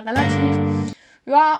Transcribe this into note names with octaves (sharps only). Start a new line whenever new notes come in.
G2 D3 A#3